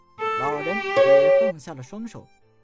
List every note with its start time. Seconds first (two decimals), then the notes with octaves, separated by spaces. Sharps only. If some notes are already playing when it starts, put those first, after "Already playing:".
0.19 A4
0.56 G4
0.96 C#5